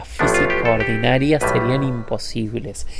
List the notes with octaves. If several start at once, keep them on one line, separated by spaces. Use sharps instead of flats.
A1 A2 F3 B3 D4
F4
G4
A4
G4
B1 A2 G3 B4